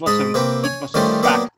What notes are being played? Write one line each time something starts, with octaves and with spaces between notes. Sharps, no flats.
G#2 D#5 A5 B5 D#6
C3 A#3 C4 B4 G5
C#5 G#5
D#3 G3 A3 C#4 F4 C5
F#3 A#3 B3 D4 G4